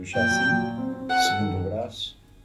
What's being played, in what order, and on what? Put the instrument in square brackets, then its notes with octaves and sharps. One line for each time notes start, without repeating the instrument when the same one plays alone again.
[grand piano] A#2 [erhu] G5
[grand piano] F#3
A#2
F#3
C4
C4
[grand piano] A4 [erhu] F#5
[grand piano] A4
D#3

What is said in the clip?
o chassi, segundo o braço